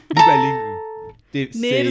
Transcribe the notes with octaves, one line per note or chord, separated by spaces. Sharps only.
A4 A#5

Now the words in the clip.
Wie bei Linken. De Nee, safe.